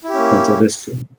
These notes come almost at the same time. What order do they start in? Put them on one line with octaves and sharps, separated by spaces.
E4 G4 C#4 A#3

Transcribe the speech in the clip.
Portanto, a ver se,